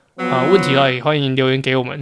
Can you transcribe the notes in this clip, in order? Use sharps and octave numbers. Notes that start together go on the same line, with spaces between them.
F3 F#3 B3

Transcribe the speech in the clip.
啊问题的话，也欢迎留言给我们。